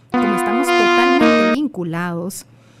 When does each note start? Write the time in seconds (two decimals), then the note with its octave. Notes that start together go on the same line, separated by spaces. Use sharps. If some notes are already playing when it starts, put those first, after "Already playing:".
0.14 B3 F4
0.67 F4
1.20 A#3 D#4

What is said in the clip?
Como estamos totalmente vinculados,